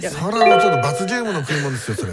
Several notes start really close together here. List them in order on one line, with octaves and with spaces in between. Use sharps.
A4 F5 G4 B4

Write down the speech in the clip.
ですそれはもうちょっと罰ゲームの食い物ですよそれ。